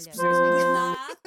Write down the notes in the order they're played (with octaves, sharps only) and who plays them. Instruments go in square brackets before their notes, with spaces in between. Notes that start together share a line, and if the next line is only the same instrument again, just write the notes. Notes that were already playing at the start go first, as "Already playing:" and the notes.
[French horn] F3 [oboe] C5